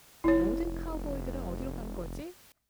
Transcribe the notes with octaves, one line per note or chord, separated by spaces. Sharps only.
F1 E4 C#5